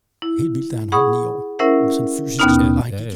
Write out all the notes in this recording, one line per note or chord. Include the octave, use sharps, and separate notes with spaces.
E4
G#4 F#5 B5 C#6 D#6
C#4 E4 A#4 C5 E5 F#5
D#2 B2 B3 C#4 D#4 F6